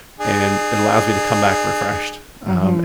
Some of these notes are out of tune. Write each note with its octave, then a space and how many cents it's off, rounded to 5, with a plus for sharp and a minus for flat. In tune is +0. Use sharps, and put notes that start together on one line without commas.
D4 +45 G#4 +0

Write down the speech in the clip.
and it allows me to come back refreshed. Um, mm-hmm.